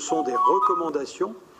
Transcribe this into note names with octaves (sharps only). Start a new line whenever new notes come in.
F#5
C#6
B5
D#6